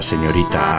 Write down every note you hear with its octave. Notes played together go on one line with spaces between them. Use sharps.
E3
A3
G3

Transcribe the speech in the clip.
señorita